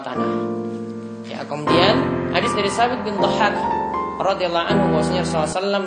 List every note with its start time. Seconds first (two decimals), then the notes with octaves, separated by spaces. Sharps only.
0.15 A2 F3 A#3 D4 F4 D6
1.67 G1 F2 C3 F3 C6
2.43 D6
3.18 D2 D3 G3 C4 F4 A#5
3.56 A5
3.63 A#5
3.71 A5
3.94 C6
4.70 E2 E3 G3